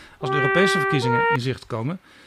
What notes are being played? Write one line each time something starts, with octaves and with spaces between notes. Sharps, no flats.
G4
A#4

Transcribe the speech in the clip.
als de Europese verkiezingen in zicht komen.